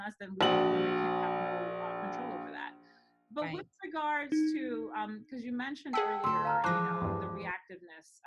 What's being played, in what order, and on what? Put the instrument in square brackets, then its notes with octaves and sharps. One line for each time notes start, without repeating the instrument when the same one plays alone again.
[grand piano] A#1 F#4 F#7
[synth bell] D#4
[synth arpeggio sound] G#4 F#5 B6 [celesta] G5 A5 E6
[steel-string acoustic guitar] D2 A4 [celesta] C6 E6
[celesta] F5 A#5 F6
[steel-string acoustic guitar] E3 F3 G#3 [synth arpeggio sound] C5 A#6 [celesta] A5 D6 F#6
[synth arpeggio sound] E2 G2